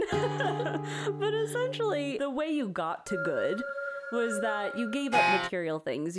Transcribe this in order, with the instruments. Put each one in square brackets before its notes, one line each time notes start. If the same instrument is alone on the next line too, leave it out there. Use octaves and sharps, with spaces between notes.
[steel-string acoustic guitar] D3 G4 G#4
[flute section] C#5 F6
[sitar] C3 F3 [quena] G#5